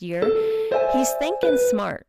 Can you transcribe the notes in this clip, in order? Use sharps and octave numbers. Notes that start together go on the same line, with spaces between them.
A4
C5 D5 E5 G5 G#5
B4